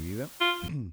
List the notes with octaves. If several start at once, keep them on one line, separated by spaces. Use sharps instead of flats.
F4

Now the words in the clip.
vida